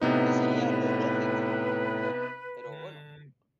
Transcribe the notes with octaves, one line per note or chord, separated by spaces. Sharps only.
A2 C3 B3 D#4 B4